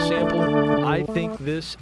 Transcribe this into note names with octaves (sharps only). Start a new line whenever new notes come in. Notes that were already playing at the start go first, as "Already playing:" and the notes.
Already playing: E3 D4 D5
A3
D3
D3
A3